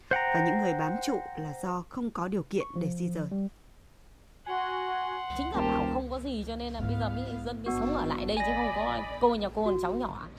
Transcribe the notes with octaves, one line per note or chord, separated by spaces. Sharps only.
C5 F#5 G5 A#5
C#6
F3
G3
F#4 F#5 G#5 C6
E1 G4 A#4 C5 A5
G#2 B3 E4 F5
G2 B3 D4 F#4
D5 D#5 G#5 B5 A#6
F#4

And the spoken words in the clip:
Và những người bám trụ là do không có điều kiện để di rời chính là bảo không có gì cho nên là bây giờ mới, dân mới sống ở lại đây chứ không có cô nhà cô còn cháu nhỏ.